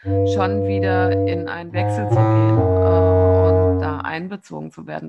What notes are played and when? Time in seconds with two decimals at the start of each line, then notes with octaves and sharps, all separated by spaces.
0.05 G2
1.73 G#2
2.10 A#2
2.15 A2
2.57 F#2